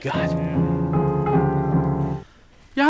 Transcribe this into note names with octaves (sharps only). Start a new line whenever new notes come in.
E2 C#3 F3 D#5
E2 C#3 F3
D2 C#3 F3 G#4
G#4
D2 C#3 F3 G4
D2 C#3 F3